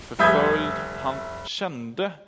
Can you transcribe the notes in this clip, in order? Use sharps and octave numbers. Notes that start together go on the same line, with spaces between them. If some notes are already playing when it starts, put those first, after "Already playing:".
F1 G3 E5 D#6 G6 G#6